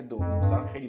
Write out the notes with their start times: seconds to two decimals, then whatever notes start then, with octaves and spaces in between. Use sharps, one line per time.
0.19 F2
0.41 G2